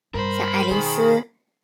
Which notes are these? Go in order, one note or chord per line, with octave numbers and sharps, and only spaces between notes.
G2 C3 A#4 C5 B5
B2 D#3 G#4